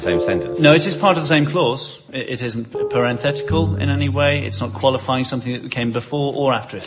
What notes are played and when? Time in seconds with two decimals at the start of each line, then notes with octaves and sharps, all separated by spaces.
0.02 F4 A4 C5 D5
2.75 G#4
3.50 G2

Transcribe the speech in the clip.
same sentence. No, it is part of the same clause. It, it isn't parenthetical in any way. It's not qualifying something that came before or after it.